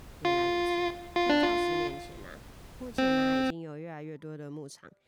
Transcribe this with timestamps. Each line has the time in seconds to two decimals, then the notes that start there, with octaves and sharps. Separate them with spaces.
0.25 F4
1.16 F4
1.30 D4
1.43 F4
2.98 C4